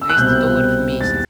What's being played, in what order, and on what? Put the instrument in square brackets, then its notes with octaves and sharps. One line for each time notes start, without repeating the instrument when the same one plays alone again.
[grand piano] E6
F#6
C2 B2 G3 C4 G6
E2 D#3 G3 A6